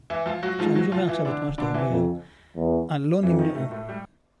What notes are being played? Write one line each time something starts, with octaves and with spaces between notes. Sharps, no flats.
E3 E4
F3 F4
F#3 F#4
G#2 F3 F4
F#3 F#4
F3 F4
E3 E4
D3 D4
D3 D4
E3 E4
F2
E2
F2 E3 E4
D#3 D#4
A2 A3
A2 A3
G3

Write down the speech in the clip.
כשאני שומע עכשיו את מה שאתה אומר, על לא נמנעו,